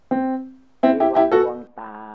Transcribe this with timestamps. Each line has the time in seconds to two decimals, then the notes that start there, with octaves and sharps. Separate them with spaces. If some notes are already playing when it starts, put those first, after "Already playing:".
0.11 C4
0.83 C4 E4
1.00 E4 G4
1.15 E4 G4
1.32 F#4 A4